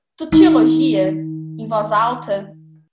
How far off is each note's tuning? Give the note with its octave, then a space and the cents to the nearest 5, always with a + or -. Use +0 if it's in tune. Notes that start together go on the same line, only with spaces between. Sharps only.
D#3 +15 D#4 +35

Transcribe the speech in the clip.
tu te elogia em voz alta,